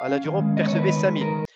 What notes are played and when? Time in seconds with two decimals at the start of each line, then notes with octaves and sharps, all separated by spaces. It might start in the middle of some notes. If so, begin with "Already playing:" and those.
Already playing: F5
0.08 C#4
0.25 D#3
0.41 G#3
0.57 B3 D#5
0.68 C#5
0.73 D#3
0.78 B4
0.89 D#3
1.05 G#3
1.21 D#3 A#4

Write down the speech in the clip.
Alain Durand percevait 5 000.